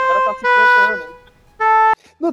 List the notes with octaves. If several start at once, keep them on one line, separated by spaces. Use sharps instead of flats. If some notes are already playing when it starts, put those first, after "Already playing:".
Already playing: C5
B4
A4